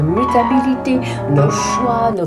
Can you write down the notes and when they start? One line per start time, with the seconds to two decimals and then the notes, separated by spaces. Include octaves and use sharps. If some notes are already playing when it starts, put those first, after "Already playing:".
Already playing: E2 C#4
0.08 B2
0.17 C#6
0.28 A#3 B5
0.40 A#5
0.51 C#4 G#5
0.73 B1
0.95 A#2
1.16 G3
1.38 G#3 D#6
1.49 C#6
1.58 C#2 B5
1.69 C#6
1.81 C#3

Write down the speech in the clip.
mutabilité, nos choix, nos